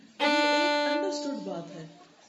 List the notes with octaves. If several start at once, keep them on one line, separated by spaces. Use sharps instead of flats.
D4